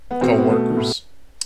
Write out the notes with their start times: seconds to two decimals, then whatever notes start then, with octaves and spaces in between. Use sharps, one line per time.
0.11 B3
0.21 B2 C4
0.38 B3
0.49 B2 A3
0.77 A2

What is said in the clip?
co-workers.